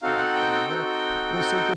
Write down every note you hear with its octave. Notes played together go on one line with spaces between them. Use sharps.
C4 D#4 F#4 A4 F5
F#5
G5
G5
C4 D#4 F#4 A4
C4 D#4 F#4 A4